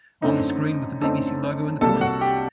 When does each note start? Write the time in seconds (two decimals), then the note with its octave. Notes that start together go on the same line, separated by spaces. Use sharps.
0.22 F#2 D3 A3 C4 D#4
1.02 F#2 D3 A3 C4 D#4 A4 A5
1.81 C2 C3 G3 A#3 A4 A5
2.01 F#4 F#5
2.21 G4 G5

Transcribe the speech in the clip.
on the screen with the BBC logo in the corner.